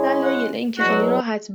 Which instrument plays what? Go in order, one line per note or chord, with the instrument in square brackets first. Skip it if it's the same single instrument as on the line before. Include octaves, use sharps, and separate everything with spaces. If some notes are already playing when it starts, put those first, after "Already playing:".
Already playing: [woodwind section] C#3 G#3 C#4 E4
F#5
E2 B2 F#3 F#4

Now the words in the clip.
دلایل اینکه خیلی راحت